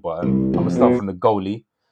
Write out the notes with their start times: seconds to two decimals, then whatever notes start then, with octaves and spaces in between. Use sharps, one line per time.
0.23 C2
0.54 F2
0.76 B2